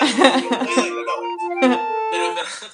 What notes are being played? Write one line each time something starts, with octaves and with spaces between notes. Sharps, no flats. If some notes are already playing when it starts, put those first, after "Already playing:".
Already playing: A#4
F4 A5
A#4 A#5
F4 C6
A#4 D6
C6
F4 A5
A#5
F4 A5
F5
G5
A#4
A5
A4
F4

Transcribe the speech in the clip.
yo puedo y lo logras. Pero en verdad